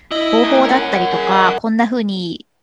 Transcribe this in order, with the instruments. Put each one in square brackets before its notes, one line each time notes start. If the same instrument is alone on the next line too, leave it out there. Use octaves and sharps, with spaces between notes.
[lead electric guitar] E4 [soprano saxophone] D#5
[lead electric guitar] A#3 E4
[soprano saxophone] C#4 [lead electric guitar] A#4 F#5
[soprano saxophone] G#4
D#5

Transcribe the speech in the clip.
方法だったりとか、こんな風に